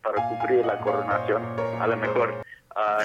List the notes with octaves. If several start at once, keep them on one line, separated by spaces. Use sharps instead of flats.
A#2 F5 G#5
F5 G#5
G#3
D#5 F#5
A#2
C#5 F5
A#2 C5 D#5
A#2
A#4 C#5
A#2
G#3 C5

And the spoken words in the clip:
para cubrir la coronación. A lo mejor...